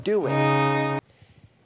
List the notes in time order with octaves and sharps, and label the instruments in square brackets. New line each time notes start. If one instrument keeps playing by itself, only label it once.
[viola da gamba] C#3 D#4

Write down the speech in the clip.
doing.